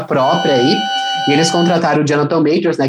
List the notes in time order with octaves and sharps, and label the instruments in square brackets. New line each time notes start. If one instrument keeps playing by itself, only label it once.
[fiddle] G5 F#6